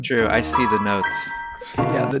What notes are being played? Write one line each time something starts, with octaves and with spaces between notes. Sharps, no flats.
D#2
B5 C#6 D6 E6 G#6
A#5 G6 B6
B2 D3 F5 A5 C#6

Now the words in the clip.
true. I see the notes. Yeah, the